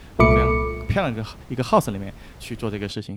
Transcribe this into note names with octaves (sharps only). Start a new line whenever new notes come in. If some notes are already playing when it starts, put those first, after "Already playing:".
C2 A#2 A3 B5 D6 C#7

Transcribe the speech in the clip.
啊，非常 漂亮的一个 house 里面去做这个事情。